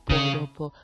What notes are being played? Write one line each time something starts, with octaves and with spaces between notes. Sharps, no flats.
C#3